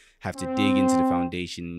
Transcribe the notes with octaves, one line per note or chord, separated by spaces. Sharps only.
C4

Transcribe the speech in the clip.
have to dig into the foundation.